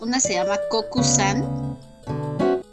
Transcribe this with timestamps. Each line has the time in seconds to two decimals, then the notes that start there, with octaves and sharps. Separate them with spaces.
0.25 D5
0.97 D2 C#3 B3
2.07 B2 D3
2.39 B3 C#4 F#4 C5 E5 F#5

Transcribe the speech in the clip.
Una se llama Koku-san.